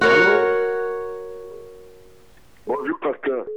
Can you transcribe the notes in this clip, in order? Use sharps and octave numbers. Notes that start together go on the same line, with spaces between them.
F#4 A#4 C#5